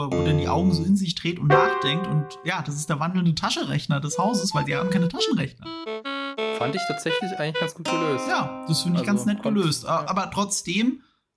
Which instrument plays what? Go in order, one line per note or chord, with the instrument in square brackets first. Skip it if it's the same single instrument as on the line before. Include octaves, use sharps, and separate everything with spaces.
[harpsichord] F2
[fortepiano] F#4 G4 C5
[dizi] B4
A5
B4
A4
[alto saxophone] E4
A3
C#4
A3
A3
F5
B4
F#5
B4
[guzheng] C4 D#4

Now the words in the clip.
er, wo dann die Augen so in sich dreht und nachdenkt und ja, das ist der wandelnde Taschenrechner des Hauses, weil sie haben keine Taschenrechner. Fand ich tatsächlich eigentlich ganz gut gelöst. Ja, das finde ich also, ganz nett gelöst. Ja. Aber trotzdem,